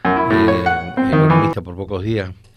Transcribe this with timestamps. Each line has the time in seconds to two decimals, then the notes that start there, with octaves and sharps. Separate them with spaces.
0.05 F#2
0.16 E4
0.30 A2
0.48 C#5
0.66 F#5
0.97 C4
1.13 D#3
1.30 E3